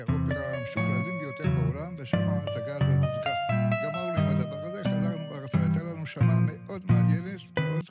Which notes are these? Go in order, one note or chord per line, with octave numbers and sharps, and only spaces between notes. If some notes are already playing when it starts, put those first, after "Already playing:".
E2 C3
D5
C#5
A2 F3 C#5
E2 C#3 F#3
G#2 F3 D5
D5
F#2 C#3 D5
D#5
F5
A#2 G3 E5
E5
E5
G2 D#3 G3 D#5
B2 G3 D5
G2 E3 G3
A#2 F3
A#2 F3
D#3 B4